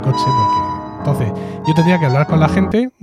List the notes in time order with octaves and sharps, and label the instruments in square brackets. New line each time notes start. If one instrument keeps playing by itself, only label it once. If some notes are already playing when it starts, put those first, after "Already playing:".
Already playing: [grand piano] C#2 B2 A#3 D#4 F#4
[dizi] B5
[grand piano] G#1 F#2 C#3
[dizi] A#5
G#5
A#5
F#5
[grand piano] F1 F2 D#3 F#3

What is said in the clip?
coche, porque entonces yo tendría que hablar con la gente